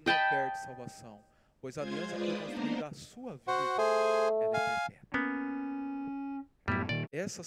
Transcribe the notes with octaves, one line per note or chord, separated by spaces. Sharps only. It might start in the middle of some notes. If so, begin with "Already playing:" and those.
D#5 G5 A5 B5
G#3 F4 C5 G#6
G#3 F4 B4 C5 D5 D#6
A#3 B3 D4 D#4 A#4 C5
F#4 C5 F#5
A3 G#4 C5 G#5
F5 G#5
A#3 B3 C#4
F#2 A2 G3 B3 E4
A#2 D#3 D5